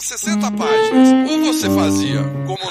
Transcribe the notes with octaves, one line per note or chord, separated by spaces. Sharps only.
G#3
A4
C4
D#4
G2
C#3